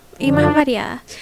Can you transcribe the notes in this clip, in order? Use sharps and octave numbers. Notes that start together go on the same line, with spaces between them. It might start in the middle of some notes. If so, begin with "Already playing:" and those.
F#2 D3 F3 D4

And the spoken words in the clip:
y más variadas.